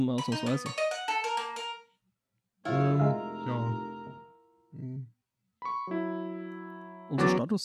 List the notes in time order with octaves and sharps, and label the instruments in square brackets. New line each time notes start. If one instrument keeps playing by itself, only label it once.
[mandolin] B5
D#4
B3
C#5
D#5
F#5
A4
A#4
A#3
A#4
[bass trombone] F#1 [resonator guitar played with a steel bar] E4 F4 [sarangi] C#5
[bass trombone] F1 [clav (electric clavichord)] G#3 E5 F5 [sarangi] A#4
[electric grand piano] B5 C#6
F#3 E4
E2 F#3 C#4 B4 D6 A6